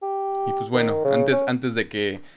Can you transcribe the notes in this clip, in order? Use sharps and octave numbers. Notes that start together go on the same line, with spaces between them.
G4
D#3
C#3
C#4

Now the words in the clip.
Y pues bueno, antes, antes de que